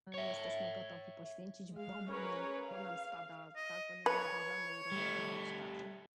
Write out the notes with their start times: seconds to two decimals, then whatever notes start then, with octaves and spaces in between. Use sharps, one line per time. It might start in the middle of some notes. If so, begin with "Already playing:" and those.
0.14 C#5 E5
1.74 G#3 F5
2.10 C#4 G#4 A#4 B4 C#5
2.63 F5
3.56 D#5
4.06 B4 C#5
4.92 G3 A3